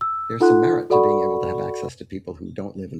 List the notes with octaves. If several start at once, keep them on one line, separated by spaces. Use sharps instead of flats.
E6
D#4 F4 A4 F#5 C6 F#6
F#4 A4 D5 F#5 B5 C#6